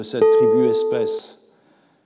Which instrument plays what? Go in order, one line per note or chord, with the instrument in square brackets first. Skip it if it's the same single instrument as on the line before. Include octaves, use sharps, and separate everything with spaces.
[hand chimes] A4